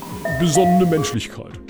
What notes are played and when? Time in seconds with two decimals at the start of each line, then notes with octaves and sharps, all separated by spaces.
0.02 B5
0.25 E5
0.55 F5
0.97 G#4